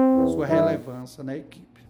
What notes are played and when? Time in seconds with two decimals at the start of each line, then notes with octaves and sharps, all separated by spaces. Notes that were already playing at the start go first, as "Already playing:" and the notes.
Already playing: C4
0.15 E2 E3
0.48 G2 E3 E4